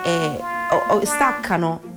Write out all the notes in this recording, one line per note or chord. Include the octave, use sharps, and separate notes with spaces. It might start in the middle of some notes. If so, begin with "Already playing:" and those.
Already playing: F#4
F4
D4